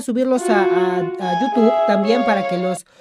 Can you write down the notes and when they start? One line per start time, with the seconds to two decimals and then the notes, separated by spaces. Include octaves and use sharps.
0.37 F4 F#4
1.22 G#5
1.54 G#4 E5
2.04 C#5 F5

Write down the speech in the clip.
subirlos a, YouTube también para que los,